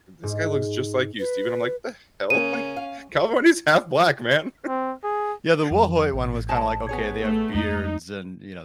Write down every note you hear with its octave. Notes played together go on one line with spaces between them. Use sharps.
G#2
B4
C#3 A#3 C#4 D#7
F5
C4
G#4
F2
A1
G#3 C5 A5
B3 G#4 C#5
A3
F2 G#3 A3 D#4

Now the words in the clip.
"This guy looks just like you, Steven. I'm like, "The hell? Like California's half black, man." yeah, the Will one was kind of like, okay, they have beards and you know